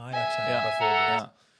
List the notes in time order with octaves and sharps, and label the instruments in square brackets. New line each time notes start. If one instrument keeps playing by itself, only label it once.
[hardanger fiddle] E5 G#5
[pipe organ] A4 F#5 A#5